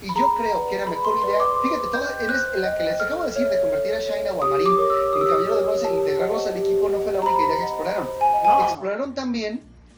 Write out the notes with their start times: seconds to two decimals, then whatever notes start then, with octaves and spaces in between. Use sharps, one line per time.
0.09 B5
0.15 G#4 A#5
0.51 B4 D5 F#5
0.87 G#4 B5
1.05 C6
1.22 B4 D5 F#5 C6
1.40 D6
1.58 C5
1.93 D#5 G5 G6
2.29 C5 F#6
2.65 D#5 G5
3.00 A4 F6
3.36 C#5 E5
3.71 A4
4.07 C#5 E5
4.42 G4 D#6
4.66 D6
4.78 A#4 C#5
4.90 E6
5.13 G4 D#6
5.21 E6
5.29 D#6
5.49 A#4 C#5
5.84 G4 A5
6.20 C5 D#5 F#5
6.55 G4
6.91 C5 D#5 F#5
7.22 A#5
7.26 C5 B5
7.62 D#5 F#5
7.97 C5
8.21 G#5
8.33 D#5 F#5
8.45 G#5